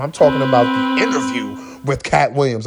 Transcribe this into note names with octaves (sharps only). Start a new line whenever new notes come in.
C4 B4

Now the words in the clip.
I'm talking about the interview with Katt Williams.